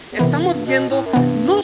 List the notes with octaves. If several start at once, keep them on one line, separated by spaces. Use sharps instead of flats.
E2
F#2 C3 E3 B3
G2
B2
A2
F#2
G2 C3 E3 B3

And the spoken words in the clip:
estamos viendo no